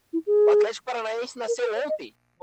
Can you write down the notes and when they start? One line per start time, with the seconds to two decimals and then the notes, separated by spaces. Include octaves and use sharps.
0.13 E4
0.27 G#4
1.48 A#4
1.61 B4
1.75 C#5
1.89 D#5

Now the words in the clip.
o Atlético Paranaense nasceu ontem.